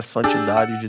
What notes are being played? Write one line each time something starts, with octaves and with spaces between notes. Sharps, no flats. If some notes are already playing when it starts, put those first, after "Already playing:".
D4 G4 G#4 D6 E6 A6
F#5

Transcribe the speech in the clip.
santidade de